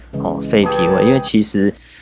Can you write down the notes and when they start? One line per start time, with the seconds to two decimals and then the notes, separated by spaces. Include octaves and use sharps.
0.13 C#3 E3 G#3
0.63 G4 G#4 B4 A5 D6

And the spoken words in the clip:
哦，肺、脾、胃，因为其实。